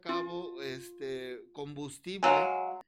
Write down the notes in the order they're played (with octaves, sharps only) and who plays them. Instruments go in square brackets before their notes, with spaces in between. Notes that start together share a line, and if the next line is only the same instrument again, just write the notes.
[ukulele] F4
[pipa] F#3 G#3 [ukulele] F5 G#5